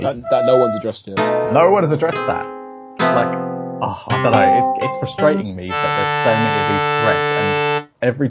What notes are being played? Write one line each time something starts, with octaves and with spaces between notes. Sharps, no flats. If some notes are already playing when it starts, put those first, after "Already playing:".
E5
B2 A3 D#4 F4
C4 G#4
C3 F3 B3 C4
C3
C4
C5
G3
D3 A4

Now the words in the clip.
That, that no one's addressed yet. no one has addressed that. Like, oh, I don't know. It's it's frustrating me that there's so many of these threads, and every